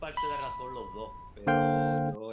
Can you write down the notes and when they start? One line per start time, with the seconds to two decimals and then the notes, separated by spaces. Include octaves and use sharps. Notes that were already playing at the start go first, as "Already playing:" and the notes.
0.17 B5
1.47 D3 A#3 C5 F5 G5 G6